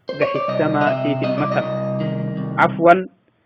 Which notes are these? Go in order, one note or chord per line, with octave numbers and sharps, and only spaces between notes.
C5
C#5
D5
C2 D#5
D#5
C3 E5
C2 D#5
D5
D#5
C2
D#3
C2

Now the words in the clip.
قحستما تيتي المتن. عفوا.